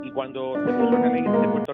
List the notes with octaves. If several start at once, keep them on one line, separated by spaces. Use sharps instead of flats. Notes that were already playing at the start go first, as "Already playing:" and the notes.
Already playing: D4
D4
B3
A#3
B3
G#3
A#3